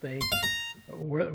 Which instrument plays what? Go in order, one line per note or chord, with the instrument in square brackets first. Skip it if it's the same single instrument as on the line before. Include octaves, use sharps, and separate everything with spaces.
[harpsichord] C6
F5
A#5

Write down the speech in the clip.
they where,